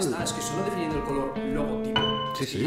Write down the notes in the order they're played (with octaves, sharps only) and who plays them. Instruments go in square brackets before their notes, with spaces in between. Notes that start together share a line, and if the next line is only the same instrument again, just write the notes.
[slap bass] A#2 D3 G#3 [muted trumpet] A#3
[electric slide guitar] A3
[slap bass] C#3 [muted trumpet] C5 [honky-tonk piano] F#7